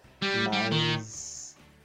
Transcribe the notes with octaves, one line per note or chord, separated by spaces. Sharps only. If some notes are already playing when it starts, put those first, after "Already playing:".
G3
G3
D#3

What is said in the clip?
mas